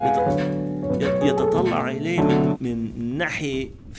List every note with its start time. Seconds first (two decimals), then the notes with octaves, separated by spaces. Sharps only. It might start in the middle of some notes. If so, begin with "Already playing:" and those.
Already playing: A2 G#3 B3 F5 F#5 G#5
0.18 B4
0.25 D3 F#3 B3 C#5
0.83 C#5
0.90 B2 F#3 A3 B4
1.05 C#5
1.21 G#4
1.37 A4
1.53 B2 A3
2.18 D3 F#3 A3